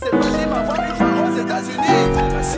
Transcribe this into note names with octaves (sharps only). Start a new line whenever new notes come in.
C5
D#3 G#3 B3 C#5
D#5
E5
F5
A2 E3 G3 B3 F5
G#5
C#3 F#3 A#3 G5
G#5